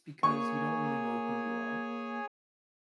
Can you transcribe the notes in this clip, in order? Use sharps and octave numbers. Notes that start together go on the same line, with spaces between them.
A#3 G#4 C#5 G#5 C#6